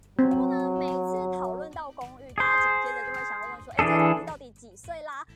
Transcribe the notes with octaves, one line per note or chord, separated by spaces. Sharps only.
F#3 C4
G#4 C5
E3 D4 G#4 A4